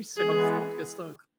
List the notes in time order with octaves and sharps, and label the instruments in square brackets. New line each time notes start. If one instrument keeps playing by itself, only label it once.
[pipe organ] E3 G#3 B3 [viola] G#4